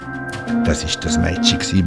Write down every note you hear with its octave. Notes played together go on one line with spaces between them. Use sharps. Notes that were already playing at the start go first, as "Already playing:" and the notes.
Already playing: C#2 C3 F3
A#3
A#3
A#3